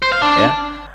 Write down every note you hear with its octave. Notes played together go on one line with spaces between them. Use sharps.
C5
F5
D4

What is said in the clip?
ya